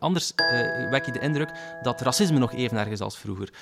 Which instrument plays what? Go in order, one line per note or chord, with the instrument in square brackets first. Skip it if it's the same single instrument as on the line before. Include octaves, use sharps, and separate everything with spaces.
[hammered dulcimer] E3 [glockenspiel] G#6